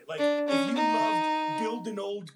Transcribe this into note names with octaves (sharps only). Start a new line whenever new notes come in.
D4
C#4
D#4